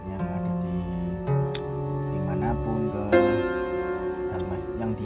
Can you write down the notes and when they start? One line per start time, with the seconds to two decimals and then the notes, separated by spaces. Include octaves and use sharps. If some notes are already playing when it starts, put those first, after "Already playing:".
0.19 F3
1.27 C#3
3.12 C4 F4 C5